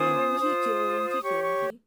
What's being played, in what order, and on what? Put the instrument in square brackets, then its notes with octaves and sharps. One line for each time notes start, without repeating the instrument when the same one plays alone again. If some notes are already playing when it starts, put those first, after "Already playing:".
Already playing: [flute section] C#4 F4 C5 D#6
F4 C5
D#6
G4 C#5 C#6
C#6